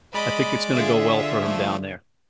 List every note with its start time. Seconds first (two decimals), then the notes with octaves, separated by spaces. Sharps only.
0.14 G#3 D5 D#5 B5 D6
0.74 D3 F4 G#4 E5
1.42 F3 A3